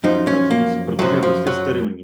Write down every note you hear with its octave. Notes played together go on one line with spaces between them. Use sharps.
F#2 F3 D#4
C#4
A#3
F#2 F3 F#3
F3
F#3